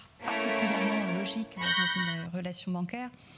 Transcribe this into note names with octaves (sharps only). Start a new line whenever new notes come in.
A3 A#3 C#4 E4 C#5 D7
B5 C#6 F#6 G6 A#6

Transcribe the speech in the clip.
particulièrement logique euh, dans une relation bancaire,